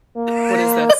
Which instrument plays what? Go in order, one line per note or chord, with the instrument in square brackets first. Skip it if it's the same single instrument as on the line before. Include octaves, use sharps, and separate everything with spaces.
[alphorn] A#3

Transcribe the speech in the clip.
What is this?